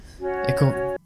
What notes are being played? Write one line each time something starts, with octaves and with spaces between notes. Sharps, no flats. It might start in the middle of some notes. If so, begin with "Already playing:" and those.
C#4 F#4 C#5